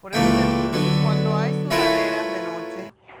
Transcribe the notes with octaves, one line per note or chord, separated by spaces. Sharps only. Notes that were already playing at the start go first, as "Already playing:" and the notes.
C#2 A#2 E3 A3 A#3 G5
D3 F#3 B3
A3 C#4 E4 F4 A#4 B4